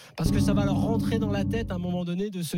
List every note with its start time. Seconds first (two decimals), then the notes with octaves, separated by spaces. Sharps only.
0.26 G#1 C#2 G2 C#3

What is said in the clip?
Parce que ça va leur rentrer dans la tête à un moment donné de se